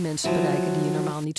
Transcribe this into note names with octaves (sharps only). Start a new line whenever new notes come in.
F3 F#3 E4